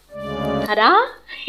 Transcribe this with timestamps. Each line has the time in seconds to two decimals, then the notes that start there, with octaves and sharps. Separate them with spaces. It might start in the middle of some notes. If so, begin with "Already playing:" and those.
0.10 D2 C#3 G#3 D5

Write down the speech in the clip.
他的，